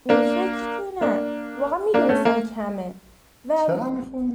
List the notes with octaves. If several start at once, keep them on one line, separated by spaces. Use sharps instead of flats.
A#3 D4
A#3 D4
A#3 D4
A3 C#4
A#3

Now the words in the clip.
فکر که نه. واقعا می‌دونستم کمه. و چرا میخوندی؟